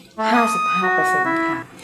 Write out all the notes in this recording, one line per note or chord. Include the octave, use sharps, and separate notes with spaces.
A3
D#6
F#4
E4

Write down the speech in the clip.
55%ค่ะ